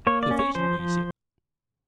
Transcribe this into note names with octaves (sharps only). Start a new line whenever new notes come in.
A#3 C#5
D5
C#4
C#5
F3 C5
F3